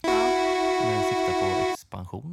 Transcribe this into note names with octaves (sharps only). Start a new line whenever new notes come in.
E4 F#4